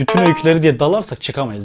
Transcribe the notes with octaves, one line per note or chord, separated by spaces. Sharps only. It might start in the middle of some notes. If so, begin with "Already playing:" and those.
A3
A#3
D#4